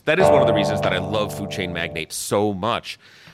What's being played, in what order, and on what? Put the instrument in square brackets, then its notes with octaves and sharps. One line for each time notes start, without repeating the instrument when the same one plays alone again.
[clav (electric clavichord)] D2 G2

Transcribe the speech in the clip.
That is one of the reasons that I love Food Chain Magnate so much